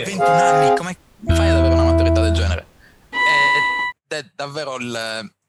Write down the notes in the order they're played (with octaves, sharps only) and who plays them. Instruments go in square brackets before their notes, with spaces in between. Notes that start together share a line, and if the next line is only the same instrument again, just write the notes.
[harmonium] C4 G#4 F5
[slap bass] E2 [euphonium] E4
[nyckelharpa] B5